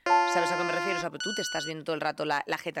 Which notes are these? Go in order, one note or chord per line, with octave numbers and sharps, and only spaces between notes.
F4 C#5 A5
F#6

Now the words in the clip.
¿Sabes a qué me refiero? O sea, tú te estás viendo todo el rato la, la jeta.